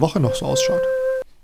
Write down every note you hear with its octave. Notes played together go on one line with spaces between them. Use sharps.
C5
C5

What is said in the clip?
Woche noch so ausschaut.